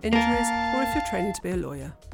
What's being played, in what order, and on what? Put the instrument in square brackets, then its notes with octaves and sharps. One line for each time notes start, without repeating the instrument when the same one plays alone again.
[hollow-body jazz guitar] A#3 A#4 [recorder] F5 [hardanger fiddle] A5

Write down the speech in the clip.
injuries, or if you're training to be a lawyer.